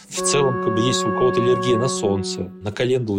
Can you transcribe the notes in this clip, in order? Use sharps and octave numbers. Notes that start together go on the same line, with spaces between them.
F#3 C#5